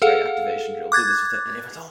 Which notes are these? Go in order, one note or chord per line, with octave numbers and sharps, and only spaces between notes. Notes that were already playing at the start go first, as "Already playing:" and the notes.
G#4 A4 F5 F#5
D6 F#6 G#6 A6